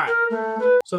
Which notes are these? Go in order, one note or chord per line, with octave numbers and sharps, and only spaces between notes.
A#4
A3
B4